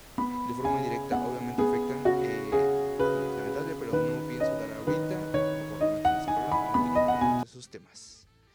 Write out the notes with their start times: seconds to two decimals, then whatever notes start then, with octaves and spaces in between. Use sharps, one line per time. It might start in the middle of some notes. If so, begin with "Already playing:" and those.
0.18 B3 B5
0.65 C#3 G#5
1.12 B3 F#5
1.58 B3 G#4
2.05 C#3 F#4
2.52 C#3 G#4
2.99 C#3 B4
3.46 C#3
3.93 D#3 B4
4.40 C#4 D#5
4.87 D#3 B4
5.34 D#3 C#5
5.81 D#4 D#5
6.05 F#5
6.28 D#4 G#5
6.52 B5
6.74 B3 B5
6.95 D#5
7.08 F#5
7.21 B2 G#5